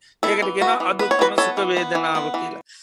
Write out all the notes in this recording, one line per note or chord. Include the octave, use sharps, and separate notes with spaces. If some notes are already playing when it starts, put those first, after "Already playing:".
B3 E4 A4
E3
B3 F#4
E3
B3 B4
C#5
E3 F#4 B4
B3 A4 C#5
E3
B3
E3
B3
E3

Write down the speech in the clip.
ඒකට කෙන අදුක්කම සුක වේදනාව කියලා.